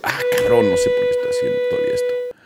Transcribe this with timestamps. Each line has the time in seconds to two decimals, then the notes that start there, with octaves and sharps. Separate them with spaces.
0.15 B4
1.19 B4